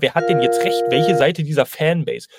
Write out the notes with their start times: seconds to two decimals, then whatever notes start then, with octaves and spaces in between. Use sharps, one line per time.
0.17 F4 A#4 F5
0.91 F4 A#4 F5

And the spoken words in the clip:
Wer hat denn jetzt recht? Welche Seite dieser Fanbase?